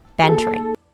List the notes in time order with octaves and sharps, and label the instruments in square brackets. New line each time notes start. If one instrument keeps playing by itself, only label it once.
[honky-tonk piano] G#4
[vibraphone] A#3 [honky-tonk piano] A4
[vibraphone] D#4 G#4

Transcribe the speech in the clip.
bantering.